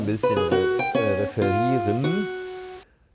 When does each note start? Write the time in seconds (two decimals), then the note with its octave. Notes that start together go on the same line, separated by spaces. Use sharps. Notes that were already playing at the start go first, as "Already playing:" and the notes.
0.23 B4
0.36 G#4
0.52 F#4
0.79 G5
0.95 C#4
1.42 F4
2.04 F#4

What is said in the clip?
ein bisschen re äh, referieren.